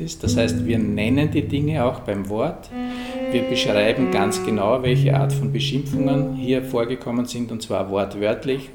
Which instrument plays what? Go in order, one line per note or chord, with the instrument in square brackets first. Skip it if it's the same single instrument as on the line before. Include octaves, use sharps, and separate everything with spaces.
[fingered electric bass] E1 G#2 B3
[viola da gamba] B3
C4
F#3
[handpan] C#3
C4